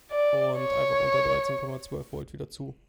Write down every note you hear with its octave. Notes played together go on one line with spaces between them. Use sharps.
D5
C#5